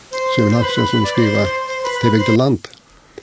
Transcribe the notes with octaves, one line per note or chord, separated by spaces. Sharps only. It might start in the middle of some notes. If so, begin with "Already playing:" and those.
C5
C5
B4
D5
C5
C5
B4
B4
C5